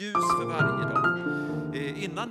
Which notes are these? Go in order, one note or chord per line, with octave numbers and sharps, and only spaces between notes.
F3 D6
C6
D6
A#2
C2 F6
C2
D#6
F3 F6
D3
D#2